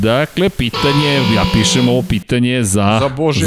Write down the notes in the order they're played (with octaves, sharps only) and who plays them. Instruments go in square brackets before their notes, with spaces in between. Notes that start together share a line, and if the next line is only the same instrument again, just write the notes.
[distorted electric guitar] A4 B4 [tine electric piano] C#6 E6
[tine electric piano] F3 F#3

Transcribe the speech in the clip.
Dakle, pitanje, ja pišem ovo pitanje za, Za Božija.